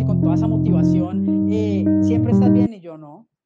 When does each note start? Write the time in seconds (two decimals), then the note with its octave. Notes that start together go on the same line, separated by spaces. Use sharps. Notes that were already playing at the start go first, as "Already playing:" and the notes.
Already playing: F2 C3
0.09 F3
0.23 D#4
0.38 F2
0.52 C3
0.68 F3
0.82 D#4
0.98 G2
1.13 G3
1.28 D#4
1.42 G2
1.56 G2
1.72 G3
1.86 D#4
2.02 G2
2.17 A#2
2.32 G3
2.46 D#4